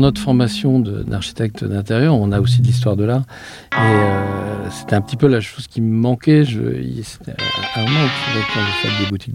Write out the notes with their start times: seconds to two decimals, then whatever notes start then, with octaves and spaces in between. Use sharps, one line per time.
0.04 G#3
1.00 A#3
2.32 B2
3.72 A2 C#3 C#4
7.39 C5
7.63 G5
7.87 D3
8.05 C#3
8.22 C#4
8.49 G#3
8.65 F4
8.88 D4